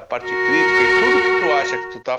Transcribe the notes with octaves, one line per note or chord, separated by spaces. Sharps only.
F#4 A#4